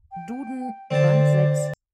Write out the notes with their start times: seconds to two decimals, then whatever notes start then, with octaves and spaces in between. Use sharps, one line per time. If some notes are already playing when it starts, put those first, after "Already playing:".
0.12 G5
0.91 D3 C4 D5 A5